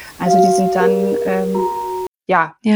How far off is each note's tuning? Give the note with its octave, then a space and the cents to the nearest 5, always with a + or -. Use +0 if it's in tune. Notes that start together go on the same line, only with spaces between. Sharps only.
F#4 +25 F5 +0
G4 +45 A#4 +30
F#4 +0 A#5 +0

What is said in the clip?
Also die sind dann ähm, ja, ja.